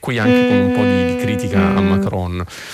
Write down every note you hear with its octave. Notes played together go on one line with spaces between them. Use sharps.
B3
B3
G3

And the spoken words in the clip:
qui anche con un po' di, di critica a Macron